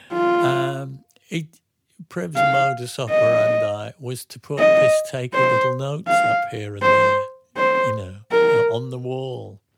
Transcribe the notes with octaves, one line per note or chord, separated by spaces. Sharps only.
F4
F5
D#5
D#5
C5
F5
C5
C5
A#4